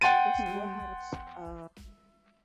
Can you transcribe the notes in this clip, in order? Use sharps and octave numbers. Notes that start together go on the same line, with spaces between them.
F#5 G5 C6 A6 D#7